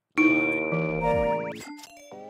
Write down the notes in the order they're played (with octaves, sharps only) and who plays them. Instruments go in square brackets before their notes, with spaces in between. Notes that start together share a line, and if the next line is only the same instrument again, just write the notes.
[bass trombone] D#2 [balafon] D#4 E4 [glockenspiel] D7
[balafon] E3
[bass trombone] A#3 [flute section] D5 A#5